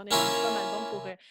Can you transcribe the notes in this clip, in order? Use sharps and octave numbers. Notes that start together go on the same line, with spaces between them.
A#3 C#4 E4 F4 A#4